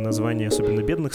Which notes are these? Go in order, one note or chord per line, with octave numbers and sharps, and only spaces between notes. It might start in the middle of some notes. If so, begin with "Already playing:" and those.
Already playing: C#5
D#4
G#4